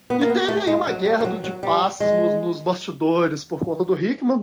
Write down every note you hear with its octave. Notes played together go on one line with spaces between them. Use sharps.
B3
A#3
B3
A3
G#3
F#3
G3
F3
F#3
F#3
G3
G#3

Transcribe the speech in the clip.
E teve aí uma guerra do, de passes nos, nos, bastidores por conta do Hickman,